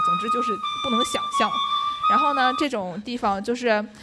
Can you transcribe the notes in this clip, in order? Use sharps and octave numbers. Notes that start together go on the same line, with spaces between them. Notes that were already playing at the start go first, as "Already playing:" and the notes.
Already playing: D#6
D6
C#6
D6
D6
D#6
D6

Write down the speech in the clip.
总之就是不能想象。然后呢，这种地方就是